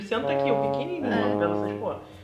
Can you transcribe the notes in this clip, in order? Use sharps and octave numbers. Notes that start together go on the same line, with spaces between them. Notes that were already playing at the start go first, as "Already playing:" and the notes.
C#3
G#2